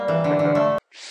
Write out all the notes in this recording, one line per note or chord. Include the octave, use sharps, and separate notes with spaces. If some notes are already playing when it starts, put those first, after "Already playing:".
Already playing: G3 A#3
E3
D3
D3
A3